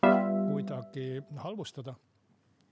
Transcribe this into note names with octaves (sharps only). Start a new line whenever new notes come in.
G3 B3 F4 E5